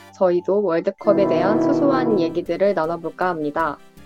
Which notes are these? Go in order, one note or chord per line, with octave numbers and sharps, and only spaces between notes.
B2 D#3 E4